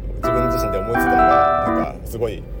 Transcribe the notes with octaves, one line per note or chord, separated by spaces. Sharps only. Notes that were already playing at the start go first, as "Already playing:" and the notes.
A#3 E4 G4 E5 E6
B3 E4 G4 G5 G6
F#5 F#6
E5 E6
D5 D6
A#3 E4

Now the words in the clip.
自分自身で思いついたのがなんかすごい